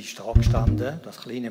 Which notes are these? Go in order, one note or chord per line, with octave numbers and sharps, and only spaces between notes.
A#2
A#2
B2
G#2